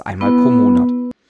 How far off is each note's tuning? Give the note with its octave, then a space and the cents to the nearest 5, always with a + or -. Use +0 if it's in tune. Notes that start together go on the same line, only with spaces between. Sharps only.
B3 +0 E4 +0 B4 +0